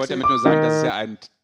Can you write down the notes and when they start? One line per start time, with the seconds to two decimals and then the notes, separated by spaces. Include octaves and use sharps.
0.24 D6
0.46 D#3